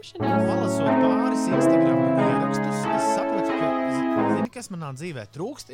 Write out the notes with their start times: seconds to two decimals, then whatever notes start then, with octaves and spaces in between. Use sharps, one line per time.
0.20 A2 F#3 C#4
0.86 A3 C4 D#4
1.51 C#3 E3 C4 E4
2.17 C#3 G#3 D#4 G#4
2.83 A3 C#4 E4 A4
3.49 C4 E4 G#4 D#5
4.16 A2 E3 G#3 C4 D#4